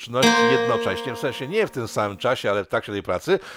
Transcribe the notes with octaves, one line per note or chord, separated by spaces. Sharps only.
A#3 C5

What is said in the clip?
czynności jednocześnie, w sensie nie w tym samym czasie, ale w trakcie tej pracy,